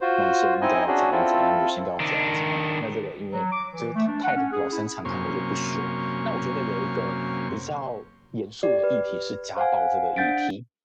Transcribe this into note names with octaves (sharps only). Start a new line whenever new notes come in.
F4 F#4 C5
C4 D#4 E4 D#5 G#5
C#4 D4 F#4 G#4
C4 E4 F4 A4
D#3 D4
F#3
D6
E3
A3
D4
F#5
C#4
G#4
E4
F#2 C3 A#3 C#4 C6 C#6
G4 D5
B4
C5 F5 F#5 G#5
D4 F#5 G6 A6 B6 D7